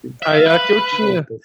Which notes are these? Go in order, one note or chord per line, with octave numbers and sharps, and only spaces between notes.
E5
F5
B4